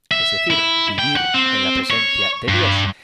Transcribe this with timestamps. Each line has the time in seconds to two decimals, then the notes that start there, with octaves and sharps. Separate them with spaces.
0.11 E5
0.50 E4
0.99 G5
1.16 F#5
1.34 C4
1.91 C#5
2.48 G2